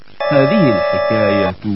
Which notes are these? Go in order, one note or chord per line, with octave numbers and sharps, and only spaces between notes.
C#5 D5 E5 G#5 A6